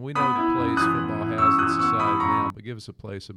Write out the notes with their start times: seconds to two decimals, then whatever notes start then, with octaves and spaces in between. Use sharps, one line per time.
0.15 B3 B5 D#6
0.35 E4
0.57 F#2
0.77 E3 D#6 F#6
0.98 B3
1.18 E4
1.38 F#2 C#6 E6
1.58 E3 D#6 F#6
1.79 B3 C#6 E6
1.99 E4 B5 D#6
2.20 F#2 A#5 C#6